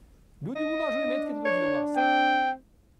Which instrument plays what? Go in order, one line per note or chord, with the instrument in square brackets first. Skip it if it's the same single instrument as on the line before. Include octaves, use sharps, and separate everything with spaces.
[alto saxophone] D#5
[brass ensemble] D4
[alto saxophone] C#5
[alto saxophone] C4 [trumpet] G5